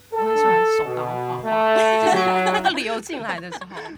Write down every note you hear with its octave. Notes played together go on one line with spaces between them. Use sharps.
A4
B2
A3
F#3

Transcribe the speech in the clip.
我很喜欢手刀画画，就是那个流进来的时候，